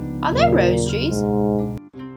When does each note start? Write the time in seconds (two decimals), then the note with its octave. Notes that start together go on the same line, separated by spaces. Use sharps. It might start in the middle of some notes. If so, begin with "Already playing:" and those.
Already playing: C#2 C#3 F3 B3 D#4
0.31 D#2 A#2 C#3 F#3 A#3
1.09 C#2 G#2 B2 G#3